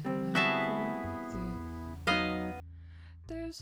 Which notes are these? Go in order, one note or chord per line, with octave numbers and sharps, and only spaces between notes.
G3 C4
B3 E4 F#4 G#4 E5 A5
F#3 B3 D#4 D#5 F5